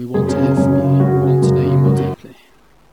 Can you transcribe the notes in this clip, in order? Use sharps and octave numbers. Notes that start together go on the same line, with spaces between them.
F#2 G#4
C#4
C#3
C#4
F#2 C#4
C#3
F#2 F#4
C#3
F#2
C#3
F#2 F#4